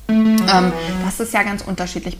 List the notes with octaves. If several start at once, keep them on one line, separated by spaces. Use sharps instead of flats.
A3
A3
F#3
B3
E3
F#3